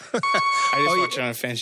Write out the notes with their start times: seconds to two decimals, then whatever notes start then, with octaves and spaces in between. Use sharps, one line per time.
0.23 C#6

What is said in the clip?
I just Oh, watch yeah. it on Fans